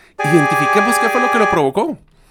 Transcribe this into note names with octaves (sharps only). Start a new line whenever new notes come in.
G4 G#4 D5 G#5